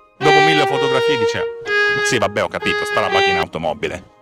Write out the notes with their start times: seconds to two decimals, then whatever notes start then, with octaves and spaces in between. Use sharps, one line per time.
0.22 G4
0.70 A#4
1.67 G#4
2.62 G#4
3.10 G4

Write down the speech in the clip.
dopo 1000 fotografie dice sì vabbè ho capito, sta roba che in automobile.